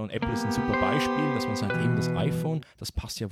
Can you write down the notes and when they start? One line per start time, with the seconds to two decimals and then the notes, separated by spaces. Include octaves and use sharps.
0.22 A#3 B3 G4
0.74 C5
1.70 B2 E3 B4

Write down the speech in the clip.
Und Apple ist ein super Beispiel, dass man sagt, eben das iPhone, das passt ja